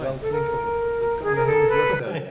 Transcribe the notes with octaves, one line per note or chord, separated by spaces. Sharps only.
A4
A#4
G#4
A#4
A4
B4